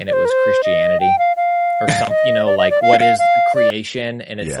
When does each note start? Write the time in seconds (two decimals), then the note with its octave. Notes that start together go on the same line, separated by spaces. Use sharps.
0.08 D5
0.13 C5
0.25 A#4
0.30 C5
0.64 D#5
1.00 G5
1.19 F5
1.37 F5
2.09 D#5
2.46 D5
2.58 D#5
2.70 D5
2.82 F5
3.00 F5
3.19 F5
3.55 D5